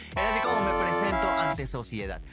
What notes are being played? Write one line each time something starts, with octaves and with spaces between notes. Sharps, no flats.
C5 E5 G5 A5 B5 C#6
F2 F4 A4 D5
C#4 E4 E5 F5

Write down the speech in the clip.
Es así como me presento ante sociedad.